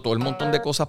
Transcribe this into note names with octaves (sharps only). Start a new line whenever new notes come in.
F#3
A#3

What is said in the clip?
todo el montón de cosas